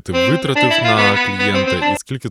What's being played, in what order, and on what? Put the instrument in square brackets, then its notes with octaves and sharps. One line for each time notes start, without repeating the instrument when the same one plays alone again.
[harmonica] C4
D4
E4
F4
B3
B3
B3
C4
C4
D4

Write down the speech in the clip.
ти витратив на клієнта, і скільки